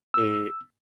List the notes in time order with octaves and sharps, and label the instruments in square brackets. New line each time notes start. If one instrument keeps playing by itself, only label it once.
[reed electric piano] E6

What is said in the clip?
Eh,